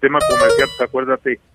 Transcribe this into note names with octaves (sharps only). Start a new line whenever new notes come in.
D#5
D5
C#5
A#4
B5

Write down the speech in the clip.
tema comercial, pues acuérdate